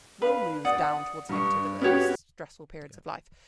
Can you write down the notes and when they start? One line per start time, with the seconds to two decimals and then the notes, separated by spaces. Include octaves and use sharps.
0.22 D4 B4 F5
0.65 D5 F#5 D#6
1.29 G2 C#6
1.81 B3 C#4 F#4 G4 C#5